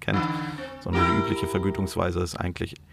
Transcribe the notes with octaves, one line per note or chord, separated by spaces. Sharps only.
D3
C4
E4 G4 A#4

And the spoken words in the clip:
kennt, sondern die übliche Vergütungsweise ist eigentlich